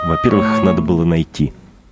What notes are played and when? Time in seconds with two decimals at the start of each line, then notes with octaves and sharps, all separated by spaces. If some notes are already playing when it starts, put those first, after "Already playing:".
Already playing: D#5
0.29 A2 C#5